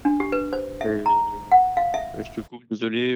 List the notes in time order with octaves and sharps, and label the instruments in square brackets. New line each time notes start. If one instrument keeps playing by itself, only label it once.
[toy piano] D4
G4
B4
C5
E5
A#5
F#5
F5
E5